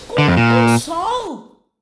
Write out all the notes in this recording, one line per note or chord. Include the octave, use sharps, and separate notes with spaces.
D3
F2
A#2